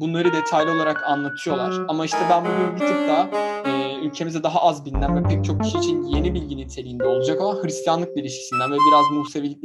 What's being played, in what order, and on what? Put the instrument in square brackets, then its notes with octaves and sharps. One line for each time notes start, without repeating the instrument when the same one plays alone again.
[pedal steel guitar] A#4
C#5
F#6
F#3
[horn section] E3 A3 D#4 A#4 G#5
A2 C#3 F#3 G#3
C#4 D4
G#3
G#3 C#4
[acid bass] G1
F3
G2
A3
F4
C#2
[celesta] G4 C5
[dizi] E6
C6